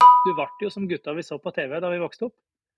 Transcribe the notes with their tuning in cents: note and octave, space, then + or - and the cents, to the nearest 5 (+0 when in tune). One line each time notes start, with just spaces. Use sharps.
B5 +0 D#6 +0